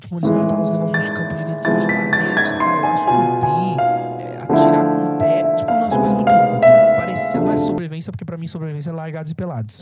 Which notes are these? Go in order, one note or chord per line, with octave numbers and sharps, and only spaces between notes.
A2 E3 G#3
A6
C3 F3 G#3 B3 E4 A6
B6
A6
G#6
C6
G#5
B2 B3 F4 G#5
G#5
F5
D3 F3 A3 E4
E5
E5
F5
D2 C3 G#3 B3 G#5
F5
E5
D2 C3 F3 A3 D4